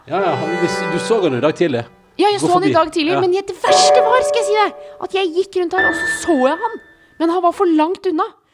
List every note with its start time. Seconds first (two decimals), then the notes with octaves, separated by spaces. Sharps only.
0.19 F#3 G3 G4 A4 B4
3.67 G#4 A4 D5 D#5 F#5 C#6
5.78 A6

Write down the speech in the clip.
ja, ja. Hvis- Du så han jo i dag tidlig. Ja, jeg Gå så han i dag tidlig, men det verste var, skal jeg si deg, at jeg gikk rundt her, og så så jeg han. Men han var for langt unna.